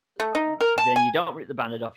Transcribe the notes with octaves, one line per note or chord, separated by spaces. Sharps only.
A3
D#4
A#4
A5
G#5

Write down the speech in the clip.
then you don't rip the bandit off.